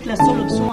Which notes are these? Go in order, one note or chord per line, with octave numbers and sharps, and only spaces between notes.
D#3 G#3 C#4 A5
A2 E3 A3